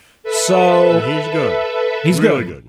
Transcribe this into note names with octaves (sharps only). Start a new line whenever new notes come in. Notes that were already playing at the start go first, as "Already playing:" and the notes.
A4 B4 E5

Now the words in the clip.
So and he's good. he's really good.